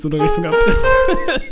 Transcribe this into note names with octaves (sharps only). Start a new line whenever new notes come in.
G#4
A#4
C5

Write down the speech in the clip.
so eine Richtung abtrennen.